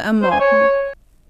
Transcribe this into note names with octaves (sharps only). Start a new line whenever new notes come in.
C5
G#5
C#5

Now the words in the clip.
ermorden.